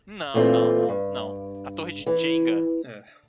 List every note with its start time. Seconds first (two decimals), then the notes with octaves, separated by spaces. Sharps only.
0.34 A#2 E3 A3 C4 F4
0.89 G2
2.06 E3